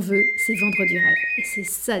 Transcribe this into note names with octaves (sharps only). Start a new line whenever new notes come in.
C7
C7
D#7
D#7
C7
A#6
D#7
C7